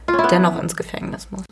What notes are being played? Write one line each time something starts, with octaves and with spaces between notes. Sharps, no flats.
F4
C#4
E4
B3